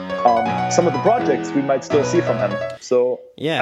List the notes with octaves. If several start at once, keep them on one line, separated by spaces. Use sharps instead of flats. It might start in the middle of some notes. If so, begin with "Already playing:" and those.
Already playing: F#2 F#3
C#5
C#6
B5
F#5
B1 B2 F#3 G#5
F#5
F#5
F#5
B5
F#5
E2 E3 G#3
B1 B2 F#3 E5
B4
C#5
E5
E5
C#5
E5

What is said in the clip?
um, some of the projects we might still see from him. So yeah.